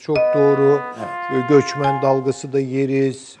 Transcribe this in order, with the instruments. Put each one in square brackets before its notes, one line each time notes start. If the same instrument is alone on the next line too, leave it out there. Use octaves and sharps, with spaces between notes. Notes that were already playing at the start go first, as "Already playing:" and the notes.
[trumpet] B3 [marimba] D#5
[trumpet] F4
[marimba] G#5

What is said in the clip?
çok doğru. Evet. Göçmen dalgası da yeriz.